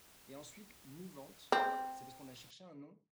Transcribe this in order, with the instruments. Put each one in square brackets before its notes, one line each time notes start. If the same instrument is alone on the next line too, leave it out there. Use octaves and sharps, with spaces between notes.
[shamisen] C4